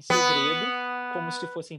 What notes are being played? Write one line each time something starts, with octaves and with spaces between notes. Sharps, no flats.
B3